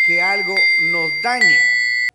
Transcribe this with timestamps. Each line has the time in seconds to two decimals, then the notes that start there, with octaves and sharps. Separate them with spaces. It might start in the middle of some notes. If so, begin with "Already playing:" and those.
Already playing: C7
0.57 C7
1.41 B6